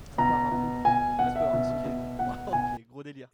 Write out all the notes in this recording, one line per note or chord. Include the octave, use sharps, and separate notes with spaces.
B2 A#5
B2
B2 G#5
B2 F#5
E5
B2
B2
B2 F#5
B2 G#5